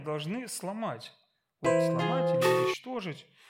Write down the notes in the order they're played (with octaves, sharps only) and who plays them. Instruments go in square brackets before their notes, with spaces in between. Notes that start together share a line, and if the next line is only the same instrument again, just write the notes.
[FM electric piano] E3 C5 [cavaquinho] E4
[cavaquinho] F4 G#4 G#5
[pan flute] F#4 [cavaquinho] A4 D#6